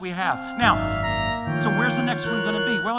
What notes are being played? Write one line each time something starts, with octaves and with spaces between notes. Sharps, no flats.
C4 F5
G#1 F#2 D#3 D#4 D5 E5
A#3 A#5
D#3 F3 A3 F4 C#5 G5
E3 A#4 F#6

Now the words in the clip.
we have? Now, so where's the next one going to be? Well,